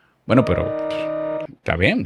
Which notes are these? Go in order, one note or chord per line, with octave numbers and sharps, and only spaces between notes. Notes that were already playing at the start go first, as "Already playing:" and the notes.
D#3 D#4 A#4 B4 D5 D#5